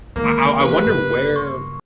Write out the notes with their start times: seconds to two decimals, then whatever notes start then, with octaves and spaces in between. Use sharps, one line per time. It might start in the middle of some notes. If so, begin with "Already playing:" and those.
0.16 D2 D#3 G#3 A#3
0.60 E3 G4 B4
0.86 G2 C#3 F#3
1.36 C6 C#6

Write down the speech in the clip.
i, I wonder where